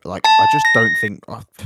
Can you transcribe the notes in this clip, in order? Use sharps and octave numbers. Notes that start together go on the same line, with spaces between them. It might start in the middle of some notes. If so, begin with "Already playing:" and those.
A5
A#6